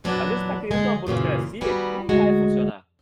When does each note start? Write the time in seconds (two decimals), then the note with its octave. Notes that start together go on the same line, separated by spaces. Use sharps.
0.04 E2 A#2 F#3 B3 D4
0.71 D3 G#3 G#4
1.07 F#2 A#2 C#3 E3
1.61 D#3 G3 B3 F#4 G#5
2.09 D2 G#3 F#4